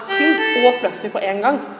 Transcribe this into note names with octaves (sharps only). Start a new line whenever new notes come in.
G4
A4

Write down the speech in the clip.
tynt og fluffy på en gang.